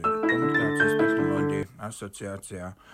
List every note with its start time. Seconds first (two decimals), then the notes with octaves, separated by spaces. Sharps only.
0.04 A3 E6
0.23 E4
0.29 A#6
0.42 D3
0.54 A6
0.61 D3
0.80 A3 G6
0.99 E4
1.18 D3
1.37 D3